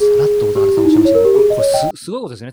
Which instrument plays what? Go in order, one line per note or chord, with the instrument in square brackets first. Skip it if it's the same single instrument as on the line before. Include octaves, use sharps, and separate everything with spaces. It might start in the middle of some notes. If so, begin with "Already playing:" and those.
Already playing: [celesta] G#4
G4
E4
D#4
E4
C#5
A#4
G4
G#4
D#5
C#5
D#5 G5